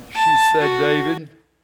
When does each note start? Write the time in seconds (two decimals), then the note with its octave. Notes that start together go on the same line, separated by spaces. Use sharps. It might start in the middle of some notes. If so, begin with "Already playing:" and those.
0.15 A5
0.59 F#4